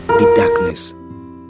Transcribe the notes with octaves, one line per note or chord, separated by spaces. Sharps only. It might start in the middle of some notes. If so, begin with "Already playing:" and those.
A#4